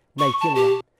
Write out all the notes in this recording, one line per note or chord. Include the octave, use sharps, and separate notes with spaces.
C#6
A5
G4